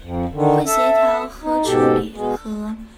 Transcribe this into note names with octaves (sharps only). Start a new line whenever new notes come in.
F2
D3 D#3
A4 E5
D#4
G#2 B2 G4 A4
B2 G#3